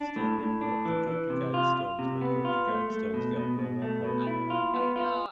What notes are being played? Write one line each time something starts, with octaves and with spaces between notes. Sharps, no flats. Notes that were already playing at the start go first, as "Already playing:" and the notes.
Already playing: D4
A2
A2
D4
E3
E3
C3
F4
F4
C3
B3
F4
A3
A3
B2
B2
B2
A3
B2
E4
F4
B3
F4